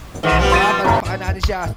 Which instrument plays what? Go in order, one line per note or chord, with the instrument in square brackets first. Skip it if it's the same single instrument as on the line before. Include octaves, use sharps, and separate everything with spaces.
[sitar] G#2 D#3 E3
F3 G3 B3
[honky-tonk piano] C6 A6 D#7
[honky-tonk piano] G1 A#5 [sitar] A2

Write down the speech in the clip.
Diba? Palakpakan natin siya.